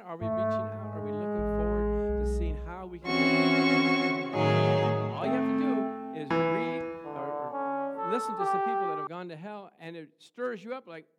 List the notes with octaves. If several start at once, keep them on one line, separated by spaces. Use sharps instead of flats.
G#2 A3
G#3
A1
B1
E3 C4 C#4 F#4 C#6
A2 D#3 F#3 D#4 G#4
A3 C4
E3
D3
C#4
A4
G4